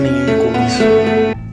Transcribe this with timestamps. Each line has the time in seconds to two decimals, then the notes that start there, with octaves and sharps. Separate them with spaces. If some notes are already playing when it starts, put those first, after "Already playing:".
Already playing: C#4
0.28 A3
0.54 B3
0.80 A3
1.06 A3